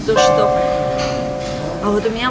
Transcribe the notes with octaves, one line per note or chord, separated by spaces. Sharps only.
C5 D5 F#5